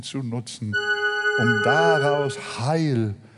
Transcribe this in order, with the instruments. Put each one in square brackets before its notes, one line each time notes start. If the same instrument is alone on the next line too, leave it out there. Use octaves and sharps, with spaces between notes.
[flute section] G#4 [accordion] F#6